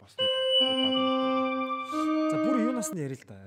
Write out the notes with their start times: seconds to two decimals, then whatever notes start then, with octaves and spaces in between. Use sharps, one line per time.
0.19 C5 F#7
0.61 C4
0.94 D6
1.93 D#4